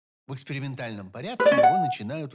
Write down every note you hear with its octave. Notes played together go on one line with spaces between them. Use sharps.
B4
D5
C#4
D5
F#5